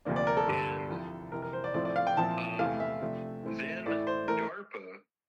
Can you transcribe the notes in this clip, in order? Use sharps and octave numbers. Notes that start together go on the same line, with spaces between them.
D2 C3 F3 A#3 D4
D5
A#4
A4
G2 D3 G3 D4
C2 C3 F3
F2 C3 E3 A#4
A#4
C5
D5
A2 F3 A3 C4 E4 D5
D5
F5
G5
A#2 F3 C4 E4 A5
E2 C3 E3 A3 E4 F5
E5
C3 F3 A3 D4
A2 E3 A3 C4 E4
A2 E3 A3 E4 D5
C5
E3 A3 A#4